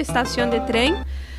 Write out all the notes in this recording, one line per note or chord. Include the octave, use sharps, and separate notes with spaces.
E3
C5
G3
C4
C4
A5